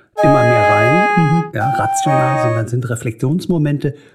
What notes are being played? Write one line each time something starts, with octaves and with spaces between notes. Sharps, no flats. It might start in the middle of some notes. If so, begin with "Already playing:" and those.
G#4 D#5 G#5
G5
D#4 C#5 D#5